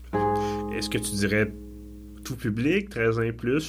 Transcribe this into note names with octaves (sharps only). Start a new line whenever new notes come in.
G#2 G#4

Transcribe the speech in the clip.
Est-ce que tu dirais tout public, 13 ans et plus?